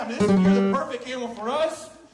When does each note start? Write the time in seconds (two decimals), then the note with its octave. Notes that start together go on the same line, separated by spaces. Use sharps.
0.20 G#3
0.28 G3
0.37 F#3
0.45 G3